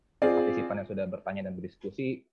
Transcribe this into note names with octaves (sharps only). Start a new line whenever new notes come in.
C4 F4 G#4 D5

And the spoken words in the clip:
partisipan yang sudah bertanya dan berdiskusi.